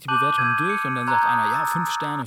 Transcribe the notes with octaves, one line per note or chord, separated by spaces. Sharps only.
A5 D6 F#6 G6 D#7 F#7
E6 G6 G#6 D#7
C#7
A#5 C6 E6 F#6 G#6
A5 D#6 G6
E6 A6